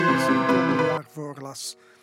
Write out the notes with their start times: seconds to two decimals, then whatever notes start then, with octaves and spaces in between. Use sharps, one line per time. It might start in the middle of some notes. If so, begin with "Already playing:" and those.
Already playing: E3 C5
0.08 C3
0.29 C3
0.49 C3 B4
0.69 C3
0.79 B4